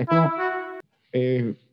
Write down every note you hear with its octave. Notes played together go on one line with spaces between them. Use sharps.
E4
F#4